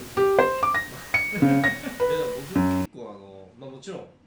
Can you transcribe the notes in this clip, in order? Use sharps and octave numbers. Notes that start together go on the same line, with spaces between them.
G4
C5
D6
A#6
C#7
C#3
A#6
B4
F#2